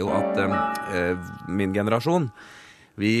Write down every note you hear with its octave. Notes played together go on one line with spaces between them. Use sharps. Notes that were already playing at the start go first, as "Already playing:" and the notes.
G3 A3 C#4 D#4 D5 F5
G#5 D6 E6 F#6 A#6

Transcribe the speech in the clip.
jo at eh, min generasjon vi